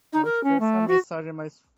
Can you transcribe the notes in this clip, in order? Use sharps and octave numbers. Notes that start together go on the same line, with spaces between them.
D#4
A#4
C#4
A3
F#4